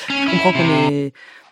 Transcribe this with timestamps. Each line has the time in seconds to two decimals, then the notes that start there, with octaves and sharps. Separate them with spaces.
0.10 C#4
0.28 E4
0.55 C3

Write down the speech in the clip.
Je comprends qu'on ait